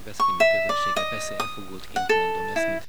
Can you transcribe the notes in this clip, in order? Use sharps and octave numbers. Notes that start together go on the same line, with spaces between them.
C#6
E5
D5
D#5
D#6
F#5
A4
E4